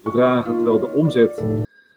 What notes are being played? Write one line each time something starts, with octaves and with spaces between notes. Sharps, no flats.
C#6
A#3 D#4 F4
C#5
D5
F1 A2 A4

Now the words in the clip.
bedragen, terwijl de omzet